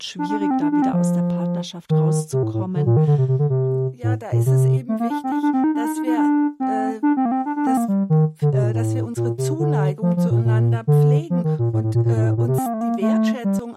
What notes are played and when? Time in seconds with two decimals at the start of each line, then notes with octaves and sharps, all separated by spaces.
0.19 D4
0.29 D4
0.40 D4
0.51 C4
0.62 D4
0.72 D4
0.82 C4
0.93 F3
1.90 D#3
2.32 C3
2.43 A2
2.54 A2
2.75 D3
2.86 A#2
2.97 D#3
3.07 D3
3.18 C3
3.28 C3
3.39 D3
3.50 C3
4.03 A2
4.32 A#2
4.46 C3
4.88 A3
5.00 A#3
5.10 D4
5.24 C4
5.32 D4
5.43 D4
5.53 C4
5.64 D#4
5.75 D4
5.85 D#4
5.96 D#4
6.07 D#4
6.17 D4
6.60 C4
7.03 D4
7.17 C4
7.25 A#3
7.32 C4
7.46 D4
7.56 D4
7.67 C4
7.77 A#3
7.88 G3
8.10 D#3
8.42 D3
8.53 C3
8.63 A#2
8.73 A2
9.16 A#2
9.38 C3
9.59 D3
10.02 F3
10.17 F3
10.30 A#2
10.45 A#2
10.87 D3
11.30 F3
11.44 D#3
11.59 A#2
11.73 A2
11.83 A2
11.94 A#2
12.05 A#2
12.16 A2
12.22 A#2
12.26 A2
12.37 A#2
12.48 C3
12.58 C4
12.66 A#3
12.74 A3
12.81 A#3
13.02 A3
13.44 G3